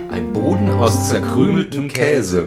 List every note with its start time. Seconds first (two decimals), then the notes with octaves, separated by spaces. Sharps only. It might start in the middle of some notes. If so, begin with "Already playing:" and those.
Already playing: F3 F4
0.11 A#3
0.38 G2 C4
0.67 G3
0.94 C3
1.23 A#3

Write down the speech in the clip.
Ein Boden aus, aus zerkrümeltem Käse.